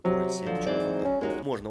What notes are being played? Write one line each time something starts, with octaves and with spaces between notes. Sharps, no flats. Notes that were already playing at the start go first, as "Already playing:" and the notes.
C3 F#3
D3 F3
G#2 E3 C4 D5
C#4
D#2 G#3 D#4 F#4